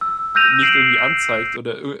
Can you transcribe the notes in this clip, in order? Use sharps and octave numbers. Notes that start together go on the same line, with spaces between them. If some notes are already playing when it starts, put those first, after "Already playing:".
E6
E6 F6 G6 A#6 D#7 F7
C7 D7 E7 F#7